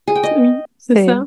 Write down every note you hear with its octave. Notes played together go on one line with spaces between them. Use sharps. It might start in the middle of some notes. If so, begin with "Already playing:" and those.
G#4
G5
D#5